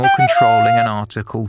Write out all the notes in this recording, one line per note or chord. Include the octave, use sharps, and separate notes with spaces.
G5
F#5
E5
F5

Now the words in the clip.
or controlling an article